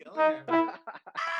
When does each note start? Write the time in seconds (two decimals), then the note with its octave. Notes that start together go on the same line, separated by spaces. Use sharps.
0.17 D#4
0.51 E4